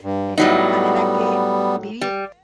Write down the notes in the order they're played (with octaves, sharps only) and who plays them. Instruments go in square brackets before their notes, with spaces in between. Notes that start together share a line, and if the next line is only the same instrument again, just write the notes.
[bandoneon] G2
[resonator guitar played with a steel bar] A2 F#3 D#4 [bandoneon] G3 B3
[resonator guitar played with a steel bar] G3